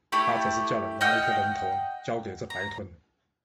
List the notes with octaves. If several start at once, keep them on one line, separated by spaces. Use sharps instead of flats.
A3 E4 G4
D#5 F#5 G5 F6
A#5